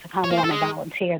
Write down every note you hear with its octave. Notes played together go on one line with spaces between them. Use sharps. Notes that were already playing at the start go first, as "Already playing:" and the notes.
C#5
A#3
C5
A4
G#3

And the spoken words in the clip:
to come on and volunteer